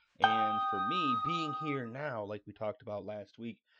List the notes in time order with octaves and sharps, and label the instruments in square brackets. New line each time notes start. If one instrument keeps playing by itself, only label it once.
[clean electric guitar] G5 [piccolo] D#6